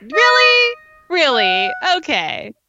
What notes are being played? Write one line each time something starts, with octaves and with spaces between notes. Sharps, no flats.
D#5
F#5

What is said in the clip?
really really okay